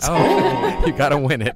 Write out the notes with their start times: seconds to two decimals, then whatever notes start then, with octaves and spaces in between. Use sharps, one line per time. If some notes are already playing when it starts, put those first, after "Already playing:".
0.15 F#3 C4 C#4 D#4 G#4 A5 A#5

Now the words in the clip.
so Oh. you got to win it.